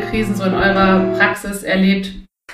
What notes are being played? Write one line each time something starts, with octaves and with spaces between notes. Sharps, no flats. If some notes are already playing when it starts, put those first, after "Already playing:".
Already playing: A#2 F4 G4
A#2
F#4
F#3 F4 G4
E4 F#4
F#3
E4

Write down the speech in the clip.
Krisen so in eurer Praxis erlebt,